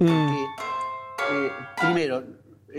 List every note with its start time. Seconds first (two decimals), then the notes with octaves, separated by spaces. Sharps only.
0.07 A5 C#6
0.58 C5 E5
1.18 G4 C#5 F5 B5
1.77 F5 F#5 B5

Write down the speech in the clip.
porque eh, primero,